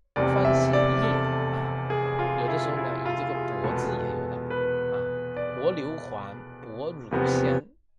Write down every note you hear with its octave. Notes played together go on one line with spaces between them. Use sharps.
F1 E2 C3 D5
E5
D5
A4
G#4
F4
E4
E4
F4
G#4
E2 B2 G#3 B3 A4
B4
D5
E2 C3 F3 B3